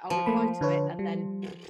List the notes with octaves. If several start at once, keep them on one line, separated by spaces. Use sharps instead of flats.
F3
A3 A#3 B5
D3 B4 C#5
G3